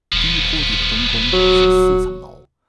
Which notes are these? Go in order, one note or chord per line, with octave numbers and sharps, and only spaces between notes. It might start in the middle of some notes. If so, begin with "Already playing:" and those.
D#1 F3 B3
F#3